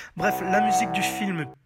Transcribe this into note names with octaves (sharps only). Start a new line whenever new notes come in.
C2 F#5